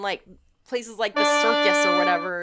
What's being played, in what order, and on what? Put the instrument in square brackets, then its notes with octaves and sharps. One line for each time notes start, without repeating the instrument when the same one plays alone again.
[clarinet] D4 [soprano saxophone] D5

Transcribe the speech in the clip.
like places like the circus or whatever